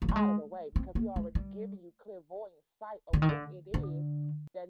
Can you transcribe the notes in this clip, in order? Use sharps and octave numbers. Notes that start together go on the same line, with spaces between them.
F3
G3
G#3
C4
A#3
G#3
G3
D3
D#3
D3
D3